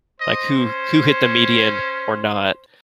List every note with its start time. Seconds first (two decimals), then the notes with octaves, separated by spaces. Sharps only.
0.20 C5 D#5
0.61 C#4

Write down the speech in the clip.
like who who hit the median or not.